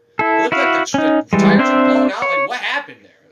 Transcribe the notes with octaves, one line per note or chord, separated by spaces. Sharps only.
E4 A4
E4 F#4 F5
C#4 D#4
E3 G3 G#3
C4 D4 C5 E5 G5
C#5